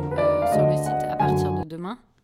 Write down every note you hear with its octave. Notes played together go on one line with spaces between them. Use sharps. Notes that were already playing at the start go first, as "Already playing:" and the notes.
Already playing: F2 D3 A#4
B4
D5
F5
D2 D3 D#5
F#5
F#2 D3 G#5